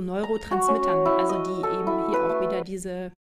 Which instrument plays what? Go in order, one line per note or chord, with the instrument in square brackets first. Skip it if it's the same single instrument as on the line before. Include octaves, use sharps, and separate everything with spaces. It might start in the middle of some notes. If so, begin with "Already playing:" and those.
[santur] A#5
F#4
C#4
E4
D#5
A4
E4
B4
A3